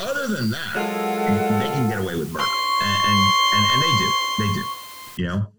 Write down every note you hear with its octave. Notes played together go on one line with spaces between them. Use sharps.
F#3 G#3 F4 A4 A#4 F#5
C6 C#6